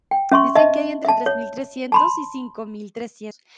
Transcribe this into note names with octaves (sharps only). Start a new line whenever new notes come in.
G5
C#4 E5 C6 C#6
D#5 E5 A5
E5 A5
C#5
A5 B5 C6